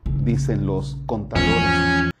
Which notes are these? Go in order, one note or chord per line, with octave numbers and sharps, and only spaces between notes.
A#1 C#3
G#1 E2 G#2 F3 C#4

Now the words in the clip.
dicen los contadores,